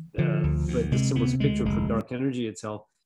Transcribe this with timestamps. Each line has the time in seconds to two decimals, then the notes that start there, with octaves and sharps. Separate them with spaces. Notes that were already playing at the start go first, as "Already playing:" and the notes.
0.18 D3 F3
0.43 D2
0.68 D2
0.92 C3 G#3
1.16 D2 B3
1.40 D2 G#3
1.65 F1 G#3